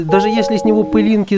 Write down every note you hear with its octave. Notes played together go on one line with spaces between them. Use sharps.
A#4 G#5
C#5
D#4
D#4